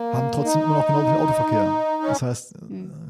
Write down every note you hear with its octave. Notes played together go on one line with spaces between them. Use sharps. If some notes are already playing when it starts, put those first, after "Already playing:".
Already playing: A#3
D#4
C#4